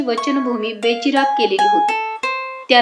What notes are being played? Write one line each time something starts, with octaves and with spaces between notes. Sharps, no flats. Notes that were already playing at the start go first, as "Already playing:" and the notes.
C#6
F5
G#5
G#5
A4
C5